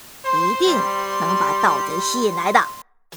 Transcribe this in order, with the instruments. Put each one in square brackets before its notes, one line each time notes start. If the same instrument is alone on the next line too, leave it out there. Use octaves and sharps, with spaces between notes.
[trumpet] C5 [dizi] C6
[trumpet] G3